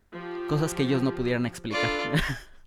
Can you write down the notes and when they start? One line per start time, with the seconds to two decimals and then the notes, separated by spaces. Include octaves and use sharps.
0.13 F3 G4
1.71 D4 F4 A4 B4 D5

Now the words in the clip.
cosas que ellos no pudieran explicar.